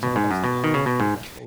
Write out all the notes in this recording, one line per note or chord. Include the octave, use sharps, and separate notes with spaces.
B2
G#2
F#2
B2
D#3
C#3
B2
G#2